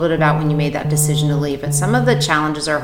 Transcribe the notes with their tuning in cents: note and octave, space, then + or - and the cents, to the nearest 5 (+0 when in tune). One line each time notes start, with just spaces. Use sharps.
D#3 +0
D3 +40
D3 -25